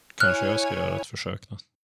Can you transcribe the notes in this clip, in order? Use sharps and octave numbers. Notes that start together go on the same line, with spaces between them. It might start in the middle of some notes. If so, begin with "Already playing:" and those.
E4 C#5 G#5 F6 F#6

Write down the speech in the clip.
Kanske jag ska göra ett försök då.